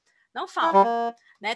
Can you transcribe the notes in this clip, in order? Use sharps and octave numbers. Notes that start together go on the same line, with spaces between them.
E4
G3
A#3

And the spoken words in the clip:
Não falta. Né?